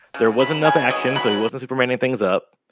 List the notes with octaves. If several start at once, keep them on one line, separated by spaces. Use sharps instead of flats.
C#3
F#3 B5
C#3 G#5
F#3 D#5
F#3 B5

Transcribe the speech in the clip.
There wasn't enough action, so he wasn't Supermaning things up.